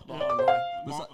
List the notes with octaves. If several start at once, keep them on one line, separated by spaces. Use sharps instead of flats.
D5
D6
C5
F5